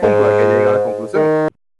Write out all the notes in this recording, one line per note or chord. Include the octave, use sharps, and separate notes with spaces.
G#2
D#3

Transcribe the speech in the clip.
cumpla, que llegue a una conclusión.